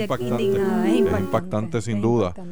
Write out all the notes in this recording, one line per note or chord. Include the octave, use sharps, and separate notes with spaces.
B2 F#4
G4
A3 F#4
E4
G4
C#4 F#4